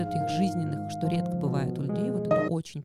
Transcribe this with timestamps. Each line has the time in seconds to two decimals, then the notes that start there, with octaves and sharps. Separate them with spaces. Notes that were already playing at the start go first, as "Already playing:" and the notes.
Already playing: G#2 F3 F5
0.21 D#3
0.63 G#2
1.04 F3
1.47 B2
1.89 G#3
2.31 D#3 D#5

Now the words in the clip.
этих жизненных, что редко бывает у людей, вот это очень